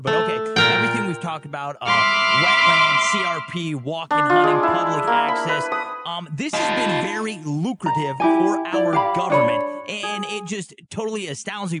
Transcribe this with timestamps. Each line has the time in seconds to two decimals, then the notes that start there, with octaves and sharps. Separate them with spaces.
0.07 A3
0.56 A#2 A#4 G5
1.86 E5 B5 C6 D6 F6
4.11 D4
4.30 F4
4.44 G#3
4.63 E4
5.07 A#3
5.28 B5
5.49 B4
5.72 D#6
6.54 D#4 F4 A5
7.86 A#5
8.20 E4 G4 G#5
8.73 E4 D5
8.93 G4 F5 B5
9.30 D4 C#5 B5
10.03 G#4